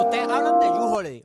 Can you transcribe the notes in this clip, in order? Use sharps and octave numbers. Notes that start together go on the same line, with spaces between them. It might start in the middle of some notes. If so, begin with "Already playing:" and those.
Already playing: C3 G3 A#3 D4 G4
E4
F4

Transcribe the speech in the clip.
Ustedes hablan de Drew Holiday.